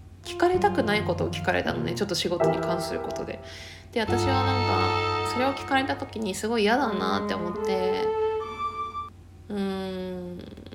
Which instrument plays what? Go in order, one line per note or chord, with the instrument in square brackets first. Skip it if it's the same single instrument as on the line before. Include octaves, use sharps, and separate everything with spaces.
[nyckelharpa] F4
[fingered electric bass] G2 F#3 G3
F#2 D#3 F3
[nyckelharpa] F5
[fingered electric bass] B2 A#3 [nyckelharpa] F4
[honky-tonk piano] E3 G4 A#4 E5
[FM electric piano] G2 F4 F#5 [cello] D#4 [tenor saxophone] A4
[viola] G#3
A4
D6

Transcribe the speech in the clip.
聞かれたくないことを聞かれたのねちょっと仕事に関することで。で私はなんかそれを聞かれた時にすごい嫌だなって思ってうーん